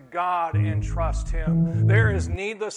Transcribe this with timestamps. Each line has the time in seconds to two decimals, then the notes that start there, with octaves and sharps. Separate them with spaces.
0.53 G#2
0.82 G#1
1.25 D#1
1.47 E3
1.73 A2
2.03 E2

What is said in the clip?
God and trust Him. There is needless